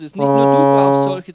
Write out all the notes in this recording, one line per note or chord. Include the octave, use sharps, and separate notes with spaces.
C#3